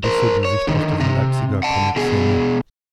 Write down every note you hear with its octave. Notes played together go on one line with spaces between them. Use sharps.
A#4 C5
C#5
D3 D#3
C3
F#5 A5
B2 G#4